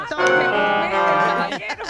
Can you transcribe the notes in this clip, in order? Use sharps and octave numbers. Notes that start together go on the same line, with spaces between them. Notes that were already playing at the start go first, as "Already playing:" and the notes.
C3 F#3 A#3 C4 F#4 F#5
F3 G3 G#3
F3 G3